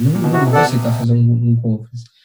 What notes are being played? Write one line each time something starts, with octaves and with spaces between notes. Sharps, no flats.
A#2
B2
C3 F#4
B2
A4 D5 F#5 A5